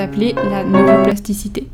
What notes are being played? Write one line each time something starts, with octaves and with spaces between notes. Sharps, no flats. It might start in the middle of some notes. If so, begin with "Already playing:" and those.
Already playing: C#3
C5
C3 G3 C#5
E5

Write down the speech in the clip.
appelé la neuroplasticité.